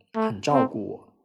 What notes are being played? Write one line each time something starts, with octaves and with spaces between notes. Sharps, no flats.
A3
C4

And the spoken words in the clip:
很照顾我。